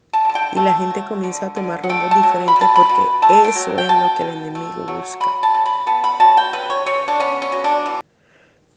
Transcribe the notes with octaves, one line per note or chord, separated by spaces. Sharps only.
A5
D3 A5
G5
A3 A5
F#3
D3
D3
F#5
A3 G5
A5
F#3
B5
B2
A5
B5
B2
A3 A5
G5
F#3
G5
B2 A5
B2
A3
F#3
C#3 B5
A5
C#3
B5
B3 A5
B5
F#3 A5
G5
C#3 B4
C#5
C#3 C#5
D4
B3 C#4
C#4
F#3
D4
E3